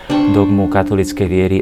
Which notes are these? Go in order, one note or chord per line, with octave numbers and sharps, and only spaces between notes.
D4 C5 G5 C#6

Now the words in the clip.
dogmu katolíckej viery